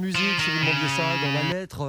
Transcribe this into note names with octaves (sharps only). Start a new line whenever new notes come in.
F3
D#3
C#3